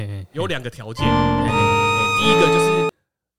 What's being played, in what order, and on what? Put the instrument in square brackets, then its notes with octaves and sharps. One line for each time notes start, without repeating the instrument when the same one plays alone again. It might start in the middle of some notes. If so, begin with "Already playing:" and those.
[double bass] F1 A#3 [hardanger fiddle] D4 C6
[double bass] G#2 [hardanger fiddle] A#4 [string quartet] D#6
[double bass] E3 [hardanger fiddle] C#4 A4